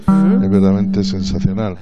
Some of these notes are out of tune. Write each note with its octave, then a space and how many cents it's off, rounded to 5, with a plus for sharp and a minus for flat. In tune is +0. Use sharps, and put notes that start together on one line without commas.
G3 -30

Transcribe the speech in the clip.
Mm. es verdaderamente sensacional.